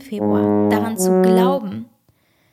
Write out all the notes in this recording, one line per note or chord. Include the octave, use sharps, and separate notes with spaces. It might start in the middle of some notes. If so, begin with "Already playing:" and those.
G#2
F#3